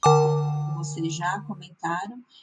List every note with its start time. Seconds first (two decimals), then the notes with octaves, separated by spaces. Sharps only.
0.03 D3 G#5 D6